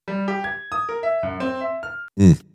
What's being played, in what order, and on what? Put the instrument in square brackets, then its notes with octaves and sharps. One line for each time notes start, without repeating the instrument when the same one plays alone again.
[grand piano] G3
G4
G#6
D#6
A#4
E5
F#2
C4
E5
F6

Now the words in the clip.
Hmm,